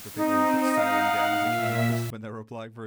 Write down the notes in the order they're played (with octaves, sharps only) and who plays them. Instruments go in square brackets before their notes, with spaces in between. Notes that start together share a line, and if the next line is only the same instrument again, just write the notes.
[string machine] C4 [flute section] D#4
[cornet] F5 [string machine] F#5
[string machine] A#2 E5 B6